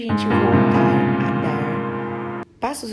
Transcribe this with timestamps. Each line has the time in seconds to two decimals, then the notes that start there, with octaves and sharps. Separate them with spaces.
0.09 G#2
0.30 G2 A#2
0.46 A#2
0.52 G#2 C3
0.74 A#2 C#3